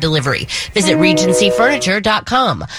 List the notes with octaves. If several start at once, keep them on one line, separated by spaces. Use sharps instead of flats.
D#4
B2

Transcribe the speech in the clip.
delivery. Visit regencyfurniture.com.